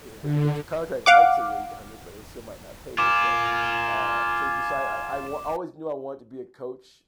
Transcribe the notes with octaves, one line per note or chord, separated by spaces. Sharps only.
D3
F5 F#5 D6
F4 A#4 G#5 D6 E7